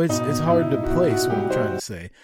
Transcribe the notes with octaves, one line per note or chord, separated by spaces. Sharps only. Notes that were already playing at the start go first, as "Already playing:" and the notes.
B2 D#4
B2
B2 E4
D#4
F#4
B2 E4
B2 F#4
G3 G4
D#4 C5